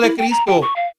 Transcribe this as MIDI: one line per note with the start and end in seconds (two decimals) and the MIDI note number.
0.03 0.15 64
0.18 0.26 79
0.31 0.44 82
0.47 0.57 79
0.62 0.74 85
0.76 0.87 77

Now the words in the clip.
de Cristo,